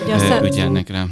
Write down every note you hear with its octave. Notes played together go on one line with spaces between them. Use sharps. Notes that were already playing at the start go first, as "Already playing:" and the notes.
Already playing: E3 C5 C#5
C#3
G3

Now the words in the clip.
Ugye, ugye a ügyelnek rá.